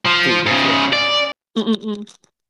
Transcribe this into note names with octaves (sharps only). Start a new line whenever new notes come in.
F3
G#2 C#3
D5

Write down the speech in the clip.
怼进去。嗯嗯嗯。